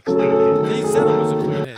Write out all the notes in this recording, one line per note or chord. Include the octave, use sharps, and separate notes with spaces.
C#3 F#3 A3 A4
G#4
A4
D#3 F#3 A3
G#4
C3 D#3 F#3 A#3 A4
D3 F#3 A3